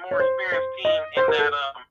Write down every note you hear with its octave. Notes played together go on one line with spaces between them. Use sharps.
C#5
C5
C5
D#5
C5
A#4
A4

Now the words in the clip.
more experienced team in that um